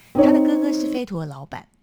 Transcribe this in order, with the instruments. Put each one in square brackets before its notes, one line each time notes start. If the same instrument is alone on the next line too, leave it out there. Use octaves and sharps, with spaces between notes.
[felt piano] C4 D#4 C#5